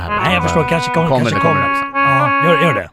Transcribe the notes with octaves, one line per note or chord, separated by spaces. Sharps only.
G#3
F#3
D4
B3
C#4
C#4
D4
C#4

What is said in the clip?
här. Nej, du. jag förstår. Kanske kommer... kommer, kanske det kommer kommer. rap sen. Ja, gör, gör det?